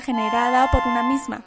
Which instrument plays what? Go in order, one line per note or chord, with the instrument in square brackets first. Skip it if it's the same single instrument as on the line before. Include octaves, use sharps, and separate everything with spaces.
[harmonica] F5 A5 C6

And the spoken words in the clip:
generada por una misma.